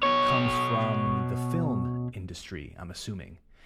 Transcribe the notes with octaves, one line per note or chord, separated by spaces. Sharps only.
B2 C#5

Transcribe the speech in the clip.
comes from the film industry, I'm assuming.